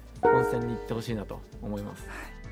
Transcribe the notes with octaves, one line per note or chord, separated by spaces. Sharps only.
G#4 A#4 F#5